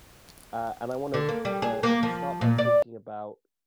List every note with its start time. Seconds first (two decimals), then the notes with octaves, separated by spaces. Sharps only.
1.14 D3
1.29 A#3
1.45 G3
1.62 G#4
1.83 A#3
2.03 F3
2.41 A#2
2.58 D5